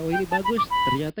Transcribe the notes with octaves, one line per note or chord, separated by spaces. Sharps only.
G5
A5
B5
D6
B5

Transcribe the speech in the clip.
oh ini bagus, ternyata